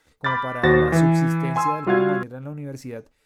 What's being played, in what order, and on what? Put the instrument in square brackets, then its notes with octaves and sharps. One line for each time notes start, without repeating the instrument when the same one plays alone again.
[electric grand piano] B5 D6 F6 G6 A6
D#2 F#4 C5 A6 A#6
E3
G#5 C6 E6
G3 F4 F#4 F5 G#6